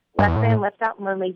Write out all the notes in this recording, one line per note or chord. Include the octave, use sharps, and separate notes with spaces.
G2
E2
A2